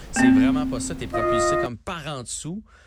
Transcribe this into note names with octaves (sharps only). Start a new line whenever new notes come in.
A#3 C4
F4 D#5